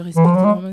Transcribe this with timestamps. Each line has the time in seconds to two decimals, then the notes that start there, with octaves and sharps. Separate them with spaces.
0.16 E3
0.26 F3
0.35 F#3
0.45 G#3